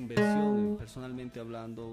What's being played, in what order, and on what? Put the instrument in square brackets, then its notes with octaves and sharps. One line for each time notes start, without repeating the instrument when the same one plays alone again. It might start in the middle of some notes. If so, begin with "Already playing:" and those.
[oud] G#3